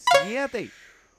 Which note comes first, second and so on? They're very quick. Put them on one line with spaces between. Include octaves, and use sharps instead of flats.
B5 F5 C#5